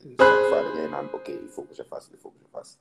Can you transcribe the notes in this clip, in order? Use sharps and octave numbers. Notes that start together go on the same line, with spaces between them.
G#4 C5 B5 F#6